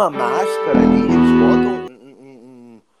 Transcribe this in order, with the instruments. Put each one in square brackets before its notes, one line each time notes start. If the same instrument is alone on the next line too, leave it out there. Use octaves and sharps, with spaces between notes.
[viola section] G3 A4
[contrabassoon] E1
[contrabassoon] E2 [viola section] B3 F#4